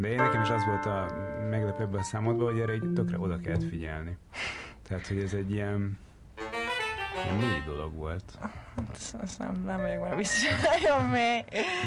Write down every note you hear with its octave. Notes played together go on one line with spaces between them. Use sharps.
D4 A4 C5
A#5
F4
D6
G6
F3
E3
A2
A#3
B4
A4
G4
F#3
D#2
C4
D5
G#5
A#6
D#5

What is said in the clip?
De én nekem is az volt a meglepőbb a számodban, hogy erre egy tökre oda kellett figyelni. Tehát, hogy ez egy ilyen ilyen mély dolog volt. Ezt, ezt nem, nem vagyok már biztos, nagyon mély.